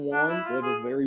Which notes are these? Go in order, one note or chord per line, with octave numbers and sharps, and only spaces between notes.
D4
E4
F4
G#4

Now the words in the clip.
one. They have a very